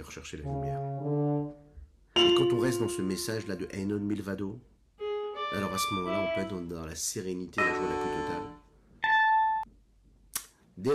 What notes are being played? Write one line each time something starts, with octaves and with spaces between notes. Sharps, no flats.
C#3
D3
F4 F7 F#7
G#4
D5
D6
E4
D3 F#4 D#5 E6
A5